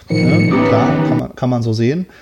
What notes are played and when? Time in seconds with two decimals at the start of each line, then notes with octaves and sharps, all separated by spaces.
0.10 A2 D#3 F3 C#7
0.51 E3 B3 C#4 D#4 G4 D6 D#6
0.89 D#3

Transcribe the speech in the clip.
Ne? Mhm. Klar, kann man, kann man so sehen.